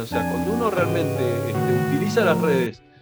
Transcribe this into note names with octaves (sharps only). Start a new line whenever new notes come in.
F2 D4 G#5
F#4
G#2 C#3 E3 G4 D#5
C#4
A2 D#3 F#4
F3 A#4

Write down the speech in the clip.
O sea, cuando uno realmente este, utiliza las redes